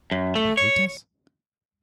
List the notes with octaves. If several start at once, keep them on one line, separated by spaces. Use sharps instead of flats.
F#2
A3
C#5